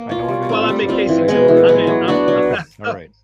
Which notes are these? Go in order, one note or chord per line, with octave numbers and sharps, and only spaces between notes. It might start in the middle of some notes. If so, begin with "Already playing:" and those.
Already playing: A#3
C#4 F4
G3
C4 F4
G3
C4 F4
E3
G#3 B3
E3
G#3 B3
F#3
B3 D4 F#4
F#3